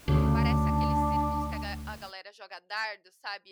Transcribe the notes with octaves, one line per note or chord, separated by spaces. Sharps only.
D2 C#3 D4